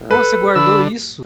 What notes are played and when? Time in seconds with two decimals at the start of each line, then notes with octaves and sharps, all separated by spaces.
0.11 A4 B4
0.55 D3 B5 E6